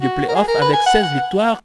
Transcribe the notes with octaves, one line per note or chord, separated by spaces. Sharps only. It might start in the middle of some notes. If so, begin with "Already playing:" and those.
Already playing: F#4
A#4
G#4
A#4
B4
G#5
F#5
F#5